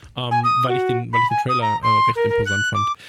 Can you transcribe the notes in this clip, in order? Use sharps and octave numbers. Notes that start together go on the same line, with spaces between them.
G#5
D#6
F#4
B5
G#5
D#6
A#5
C6
A#4
A#4
F#6
D6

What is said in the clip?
ähm, weil ich den, weil ich den Trailer äh, recht imposant fand.